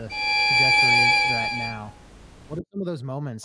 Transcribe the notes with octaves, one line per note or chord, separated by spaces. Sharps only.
G#5 D7